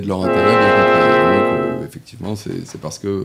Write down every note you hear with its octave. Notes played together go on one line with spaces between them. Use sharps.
A#2 C4 G#4 E5